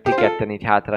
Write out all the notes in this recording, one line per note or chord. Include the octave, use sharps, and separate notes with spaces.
G4
C5
F4
A4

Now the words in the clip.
ti ketten így hátra